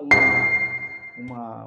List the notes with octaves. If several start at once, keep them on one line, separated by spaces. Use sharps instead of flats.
C7